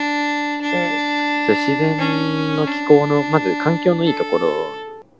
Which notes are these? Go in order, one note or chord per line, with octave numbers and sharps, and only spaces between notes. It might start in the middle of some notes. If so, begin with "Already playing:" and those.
Already playing: D4
D4
C#4
D4
A4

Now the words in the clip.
うん。うん。それ自然の気候の、まず環境のいいところ